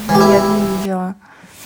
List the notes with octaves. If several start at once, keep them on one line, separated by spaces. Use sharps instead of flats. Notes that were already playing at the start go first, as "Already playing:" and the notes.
E3
G4
E4